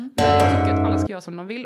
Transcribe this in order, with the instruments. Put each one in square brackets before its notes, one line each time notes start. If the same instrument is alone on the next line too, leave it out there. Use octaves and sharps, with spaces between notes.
[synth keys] F#2 E5 [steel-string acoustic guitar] D3
[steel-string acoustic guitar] G#2